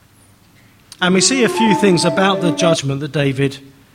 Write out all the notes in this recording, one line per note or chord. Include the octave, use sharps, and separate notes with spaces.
F4
F#4
F#4
F4
A5
D#4
D4
E5
G4
D5
D4
E5